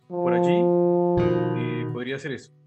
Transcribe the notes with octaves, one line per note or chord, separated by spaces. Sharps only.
F3
B2 D#3